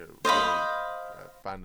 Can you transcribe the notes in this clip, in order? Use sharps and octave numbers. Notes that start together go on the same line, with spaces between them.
C5 D#5 F5 B5